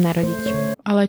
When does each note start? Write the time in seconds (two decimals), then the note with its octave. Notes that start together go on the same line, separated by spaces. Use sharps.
0.23 A3 C5
0.39 A3
0.46 C#5
0.54 D3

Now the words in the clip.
narodiť. Ale